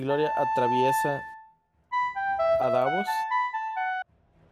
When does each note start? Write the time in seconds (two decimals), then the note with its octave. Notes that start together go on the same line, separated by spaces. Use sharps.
0.10 A5
1.93 B5
2.16 G5
2.39 E5
2.62 E5
2.86 F#5
3.08 A5
3.31 B5
3.54 A5
3.77 F#5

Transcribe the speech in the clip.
gloria atraviesa a Davos.